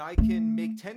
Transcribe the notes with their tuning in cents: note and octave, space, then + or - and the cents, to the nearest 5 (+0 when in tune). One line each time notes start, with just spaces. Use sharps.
A3 +20